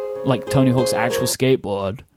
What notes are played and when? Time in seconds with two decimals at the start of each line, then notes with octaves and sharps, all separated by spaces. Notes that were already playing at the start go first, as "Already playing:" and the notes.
Already playing: G#4 C5
0.15 C#3
0.46 E2 G#4 C5
0.78 C#3 G#4 C5
1.10 F3 A#4 C#5